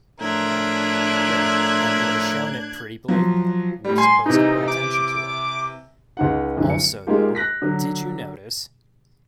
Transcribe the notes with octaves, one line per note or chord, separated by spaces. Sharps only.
A2 F3 D4 A#4 E5 F#6 G#6
F3 F#3
A2 G3
G#5 C6
C3 E3 D#4
D6
C#2 D#4 F#5
F1 B1 F#2 D3 E3
C#7
G#3 A#3 D#4 F4 G4
F#6 A#6 B6
D3 F#3